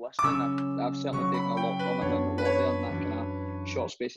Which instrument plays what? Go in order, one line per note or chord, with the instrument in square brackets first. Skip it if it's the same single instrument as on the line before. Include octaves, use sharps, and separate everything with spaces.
[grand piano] D6
[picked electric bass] C#3 F#3 C#4 [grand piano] E6
[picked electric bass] C#3 F#3 C#4 [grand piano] C#6
[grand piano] B5
G5
B4
[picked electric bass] F#2 E3 B3 D4 [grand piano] C#5
[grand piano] B4
C#5
[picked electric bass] F#2 E3 B3 D4